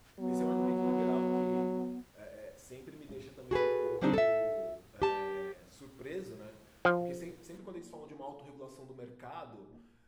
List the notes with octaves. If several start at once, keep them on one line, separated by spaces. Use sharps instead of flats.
F#3 B3
F#4 G#4 A4 B4
D3 G3 C4 D4 D#4 G4
A4 E5
G4 A5
F3